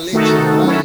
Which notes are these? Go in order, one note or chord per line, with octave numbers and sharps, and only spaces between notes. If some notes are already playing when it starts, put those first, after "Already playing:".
D#3 A3 D#4 F#4 A4
F#3 C#4 E4 A4